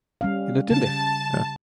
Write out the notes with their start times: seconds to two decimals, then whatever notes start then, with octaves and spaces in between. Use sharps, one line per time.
0.21 G3 C#4 F5
0.70 C#3 A5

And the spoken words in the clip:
Ja, natürlich.